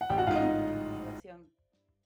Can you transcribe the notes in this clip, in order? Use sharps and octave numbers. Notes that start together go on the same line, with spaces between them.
F#5
A1 G4 G5
F#4 F#5
G#2 F4 F5
D#4 D#5